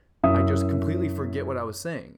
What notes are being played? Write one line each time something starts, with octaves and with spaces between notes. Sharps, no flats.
F#2 E4 E5 D#6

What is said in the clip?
I just completely forget what I was saying.